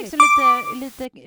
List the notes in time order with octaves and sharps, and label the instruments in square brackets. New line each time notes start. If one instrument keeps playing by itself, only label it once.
[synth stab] D6